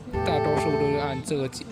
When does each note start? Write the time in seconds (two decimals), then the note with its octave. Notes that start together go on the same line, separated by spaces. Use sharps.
0.13 E2 A2 A3 G4 A4